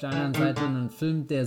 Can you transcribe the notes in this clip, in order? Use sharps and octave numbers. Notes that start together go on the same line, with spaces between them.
E3
D#3
D3